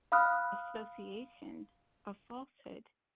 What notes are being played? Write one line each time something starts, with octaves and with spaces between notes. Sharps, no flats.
F5 B5 D#6 F6 F#6